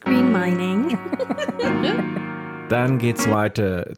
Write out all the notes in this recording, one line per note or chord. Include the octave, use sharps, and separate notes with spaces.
G#2 F#3 C#4
G#2 D#3 F#3 A#3 F4
A#3 C#4